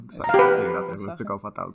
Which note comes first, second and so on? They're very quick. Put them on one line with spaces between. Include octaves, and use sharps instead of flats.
A#5 F5 G4 B4